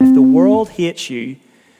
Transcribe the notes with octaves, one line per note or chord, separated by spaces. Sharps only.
C4